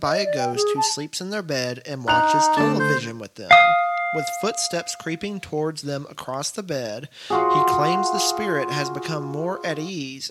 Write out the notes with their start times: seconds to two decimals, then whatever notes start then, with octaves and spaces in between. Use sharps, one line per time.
0.03 D#5
0.24 D5
0.39 G5
0.55 G#4
0.77 A5
2.08 D#4 F#6 F7
2.57 D3 A3 D5 A5
2.80 C5
3.51 F5 D#6
7.30 F4 F#4 G#4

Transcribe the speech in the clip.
by a ghost who sleeps in their bed and watches television with them. With footsteps creeping towards them across the bed, he claims the spirit has become more at ease